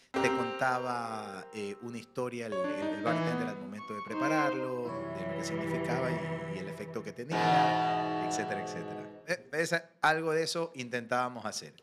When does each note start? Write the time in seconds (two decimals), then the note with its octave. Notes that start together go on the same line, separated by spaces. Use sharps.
0.14 C4 G4 A#4
2.52 C#5
2.64 D4
2.82 D#4
3.07 E3
3.27 B3
3.78 C#6
4.10 D#4 C5
4.85 F#2 C3 E3 G3 E4 C#5
7.31 G#2 B2 E3